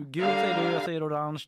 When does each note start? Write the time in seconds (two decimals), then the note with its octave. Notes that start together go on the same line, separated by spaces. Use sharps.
0.20 D3 G3 F5 A#5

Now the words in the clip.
Gult säger du, jag säger orange.